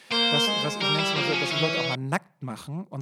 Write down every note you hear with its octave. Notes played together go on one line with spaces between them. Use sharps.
A#3 C5
G#3
G3 A#4
E4
F3 A#3
C#4
E3 C#4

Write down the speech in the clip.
Das, was ich nenne es immer so, dass sich Leute auch mal nackt machen und